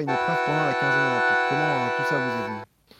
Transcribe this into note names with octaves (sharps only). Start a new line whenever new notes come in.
E4 F#4 B4 F#5 G5 A5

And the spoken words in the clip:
une épreuve pendant la quinzaine olympique. Comment euh, tout ça vous est venu?